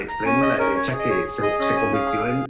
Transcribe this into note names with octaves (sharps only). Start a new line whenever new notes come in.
A#5
C#4 G#5
D#5
C#4 A#4
C#5
G#4
D#5
C#5
G#4
D#5
C#4 D#5
G#5
G#4 F5
G#4